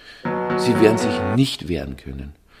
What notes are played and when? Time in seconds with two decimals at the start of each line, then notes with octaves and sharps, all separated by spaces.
0.25 B2 F#3
0.50 F#3
0.75 A2 F#3
1.01 B3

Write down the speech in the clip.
Sie werden sich nicht wehren können.